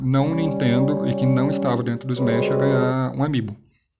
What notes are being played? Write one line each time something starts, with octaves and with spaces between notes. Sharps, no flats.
G3 C#4
G3 G#3 C4 F#4 B4 C#5